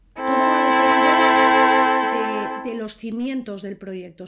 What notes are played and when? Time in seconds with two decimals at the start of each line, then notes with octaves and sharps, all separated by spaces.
0.21 C4 E4 A4